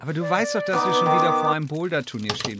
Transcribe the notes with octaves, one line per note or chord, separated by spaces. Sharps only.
D5
B3 D#4 D6
D#3